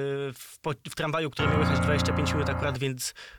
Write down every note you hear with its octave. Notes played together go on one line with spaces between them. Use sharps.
A#1 F2 F6 C#7